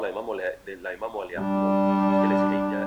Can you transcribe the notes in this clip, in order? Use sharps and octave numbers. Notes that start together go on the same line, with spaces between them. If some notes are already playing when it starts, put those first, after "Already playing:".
G3 D4